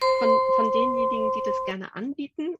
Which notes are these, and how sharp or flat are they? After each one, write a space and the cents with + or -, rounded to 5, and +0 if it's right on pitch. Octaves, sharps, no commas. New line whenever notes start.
C5 +5 C6 -20